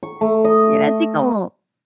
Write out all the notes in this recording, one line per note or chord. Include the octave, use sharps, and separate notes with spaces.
C#6
A3
D#5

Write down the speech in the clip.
y era así como,